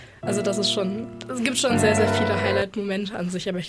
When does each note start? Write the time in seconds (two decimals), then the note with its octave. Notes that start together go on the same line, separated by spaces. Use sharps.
0.23 A#2 G3 A#3 E5
1.69 G2 D3 F#3 A#3 F5
1.79 E5
1.97 A#4
2.07 B4
2.18 A#4
2.31 B4
2.43 C5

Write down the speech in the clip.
also das ist schon, es gibt schon sehr, sehr viele Highlight-Momente an sich, aber ich